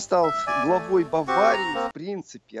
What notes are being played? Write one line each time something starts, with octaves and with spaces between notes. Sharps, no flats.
E5
D5 G#5
A3
C4 F#4 G4 C#6
A#5
A#3 C4